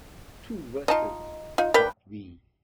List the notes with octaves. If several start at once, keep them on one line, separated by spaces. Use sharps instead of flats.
D#4 F4 D#5 A5
D#4 F4
D4 A#4 B4 G5